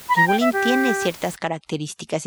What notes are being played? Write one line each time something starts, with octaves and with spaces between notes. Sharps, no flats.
B5
A#5
G5
E5
G4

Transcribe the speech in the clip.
El bullying tiene ciertas características.